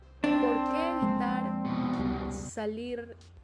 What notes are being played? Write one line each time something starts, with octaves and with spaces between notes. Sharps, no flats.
C4 D4
F3 G#3 A#3
C2 B2
C#2 G3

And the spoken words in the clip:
por qué evitar salir